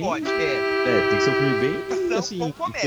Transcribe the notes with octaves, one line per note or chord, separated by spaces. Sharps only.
E4 G4